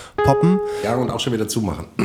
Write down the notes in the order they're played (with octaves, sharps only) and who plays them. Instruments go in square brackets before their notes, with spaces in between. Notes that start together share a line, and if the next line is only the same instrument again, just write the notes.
[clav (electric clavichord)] G#4